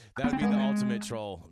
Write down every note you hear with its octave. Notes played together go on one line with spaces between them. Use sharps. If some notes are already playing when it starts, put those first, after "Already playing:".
B3
C4
G#3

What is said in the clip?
that would be the ultimate troll.